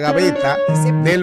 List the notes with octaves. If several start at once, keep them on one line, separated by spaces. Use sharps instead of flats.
C#4
D4
C#5
D#3